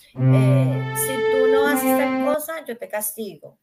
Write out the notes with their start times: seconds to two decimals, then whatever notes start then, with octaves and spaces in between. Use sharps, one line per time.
0.18 C3
0.72 A4
1.69 C4